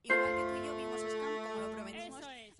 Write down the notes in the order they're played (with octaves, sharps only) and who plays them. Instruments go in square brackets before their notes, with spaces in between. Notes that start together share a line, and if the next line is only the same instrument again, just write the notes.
[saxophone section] A3 [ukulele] F4 C5